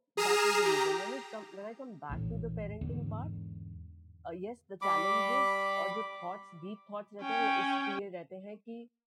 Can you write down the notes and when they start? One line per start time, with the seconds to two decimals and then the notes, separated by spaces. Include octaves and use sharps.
0.17 G#4 A#5 D#6 F6 C7 E7
0.62 G4 A#5
2.09 A#1 E2 A2
2.81 E2 G#2 D3
4.82 G3 B5 D6
7.22 C#4 G5